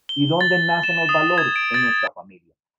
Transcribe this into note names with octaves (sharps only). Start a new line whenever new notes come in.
G7
A6
E7
D#6
G#6
D7
A6